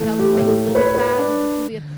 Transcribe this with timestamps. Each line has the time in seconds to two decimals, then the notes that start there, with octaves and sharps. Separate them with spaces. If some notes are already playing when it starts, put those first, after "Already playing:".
Already playing: E3 A3
0.19 G4
0.33 A2
0.47 A4
0.75 B4 C#5
0.95 B4
1.18 D4